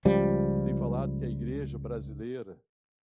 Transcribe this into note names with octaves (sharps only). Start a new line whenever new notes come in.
C#2 F3 G3